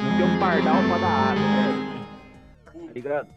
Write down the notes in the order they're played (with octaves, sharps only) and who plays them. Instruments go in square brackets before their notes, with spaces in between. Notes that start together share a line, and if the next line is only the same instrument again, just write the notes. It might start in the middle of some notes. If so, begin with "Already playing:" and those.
Already playing: [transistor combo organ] G#3
[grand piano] F2
F3
[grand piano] F#3 [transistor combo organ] G3
[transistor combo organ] G3
[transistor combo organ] G#3 [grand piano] C4
[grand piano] G2 [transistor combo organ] A3
[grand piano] F#3
G#2
G3
[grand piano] D#3 [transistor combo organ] G#3
[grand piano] C4